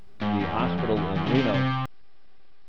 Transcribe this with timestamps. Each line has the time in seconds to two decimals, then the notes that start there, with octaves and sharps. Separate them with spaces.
0.22 G#2
0.41 E2
0.60 F2
0.78 E2
0.97 E2
1.16 E2
1.27 C#3
1.35 C3
1.54 C3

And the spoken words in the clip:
the hospital in Reno,